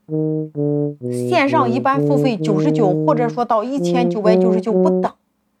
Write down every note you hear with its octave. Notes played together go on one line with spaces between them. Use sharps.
D#3
D3
B2
B2
D3
D#3
F3
F#3
F#3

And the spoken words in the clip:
线上一般付费九十九，或者说到一千九百九十九不等，